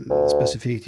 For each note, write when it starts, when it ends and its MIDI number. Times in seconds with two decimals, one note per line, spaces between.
0.10 0.47 38